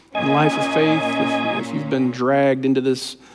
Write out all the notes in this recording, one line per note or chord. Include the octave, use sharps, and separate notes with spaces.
A#2 C#4 D#5 G#5